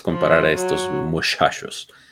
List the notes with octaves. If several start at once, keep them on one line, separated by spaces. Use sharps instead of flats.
F3
F#3